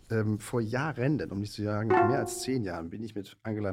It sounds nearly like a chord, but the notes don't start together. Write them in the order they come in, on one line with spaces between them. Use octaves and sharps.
F#4 A5 F4